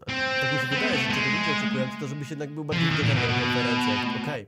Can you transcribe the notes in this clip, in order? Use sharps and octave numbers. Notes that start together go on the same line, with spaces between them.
C4
C4
B3
A3
G#3
F3
E3
D#3
A#2
B2
B2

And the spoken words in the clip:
tak mi się wydaje, że czego ludzie oczekują, to to, żebyś jednak był bardziej wygadany na konferencjach. Okej,